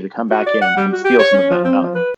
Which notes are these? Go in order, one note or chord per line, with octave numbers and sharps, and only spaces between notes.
F#4
D5
F#5
G3
F#4
G4
C#5
C#4
F3
C4
F3
B4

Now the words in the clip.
to come back in and, and steal some of that value,